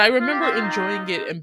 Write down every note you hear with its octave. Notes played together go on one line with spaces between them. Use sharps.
F4
G4
C4
F4
D#4